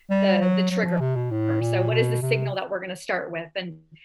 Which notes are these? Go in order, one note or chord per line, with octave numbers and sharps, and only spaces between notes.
G3
F#3
F#3
F3
C3
B2
A2
A#2
B2
C3